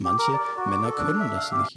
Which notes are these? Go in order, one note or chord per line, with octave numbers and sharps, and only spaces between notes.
G4
A#4
D5
F#4
D6
A4
D4
E5
F5
G4